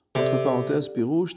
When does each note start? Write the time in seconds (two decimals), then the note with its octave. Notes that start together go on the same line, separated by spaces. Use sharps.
0.15 C3 G4 A4 D5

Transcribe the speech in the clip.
entre parenthèses, perouche,